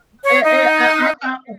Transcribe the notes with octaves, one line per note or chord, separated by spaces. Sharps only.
C#5
D#4